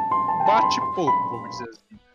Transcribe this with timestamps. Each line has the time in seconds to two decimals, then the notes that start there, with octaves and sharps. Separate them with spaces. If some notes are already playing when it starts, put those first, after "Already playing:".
Already playing: A5
0.11 C6
0.28 A5
0.40 G5
0.46 A5
0.56 B5
0.63 C6
0.81 C6
1.07 B5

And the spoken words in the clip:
bate pouco, vamos dizer assim.